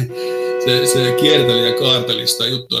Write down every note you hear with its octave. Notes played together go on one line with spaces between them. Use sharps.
F#4 B4